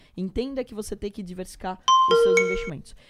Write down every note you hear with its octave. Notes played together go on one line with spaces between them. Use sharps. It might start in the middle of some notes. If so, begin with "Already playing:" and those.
C6
A#4
C#7